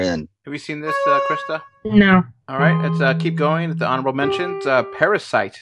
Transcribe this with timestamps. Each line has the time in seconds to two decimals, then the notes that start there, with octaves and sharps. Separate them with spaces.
0.86 C#5
2.58 E3 G#4 G5 C6
4.22 G4